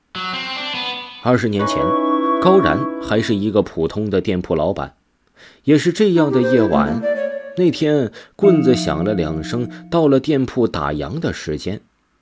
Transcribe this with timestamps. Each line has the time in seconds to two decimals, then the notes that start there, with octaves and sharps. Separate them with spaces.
0.16 F#3
0.33 C4
0.56 D4
0.75 B3
1.59 C#4 D#4 E4 B4 C#6
6.14 D#4
6.30 G4
6.42 C5
6.57 E4
6.72 A3
6.86 A#3
7.02 D5
7.16 C#5
8.43 F3 D#4 E4 E5 F5 C#7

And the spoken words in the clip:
二十年前，高然还是一个普通的店铺老板，也是这样的夜晚。那天棍子响了两声，到了店铺打烊的时间，